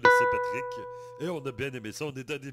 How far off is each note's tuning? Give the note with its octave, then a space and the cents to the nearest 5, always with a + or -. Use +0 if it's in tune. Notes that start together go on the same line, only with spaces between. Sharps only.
B4 -5